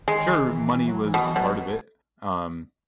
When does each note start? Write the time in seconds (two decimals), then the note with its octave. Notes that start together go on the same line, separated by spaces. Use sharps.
0.08 D#3 G#3
0.29 D#3
0.49 E3
0.72 E3
0.88 F#3
1.04 E3
1.14 B2
1.20 E3
1.35 B2 F#3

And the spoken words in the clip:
sure money was a part of it, um,